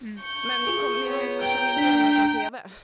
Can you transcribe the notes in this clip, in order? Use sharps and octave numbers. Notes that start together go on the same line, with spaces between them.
C#6 G6
F4 G#4
B3 C#5
G5 A#5
D4 B6